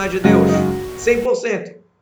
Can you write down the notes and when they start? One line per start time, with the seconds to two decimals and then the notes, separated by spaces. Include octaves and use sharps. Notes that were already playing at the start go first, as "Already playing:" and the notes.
0.24 F#2 C#3 G#3 F#4
0.49 D#4
0.54 F#4